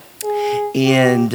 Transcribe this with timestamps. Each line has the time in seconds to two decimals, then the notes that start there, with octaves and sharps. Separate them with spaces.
0.24 G#4
0.84 G4